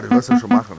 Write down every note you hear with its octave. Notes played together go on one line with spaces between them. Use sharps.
B3
B3
B3